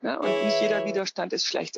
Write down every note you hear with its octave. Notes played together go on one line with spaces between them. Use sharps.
E3 E4 G#4 C#5 E5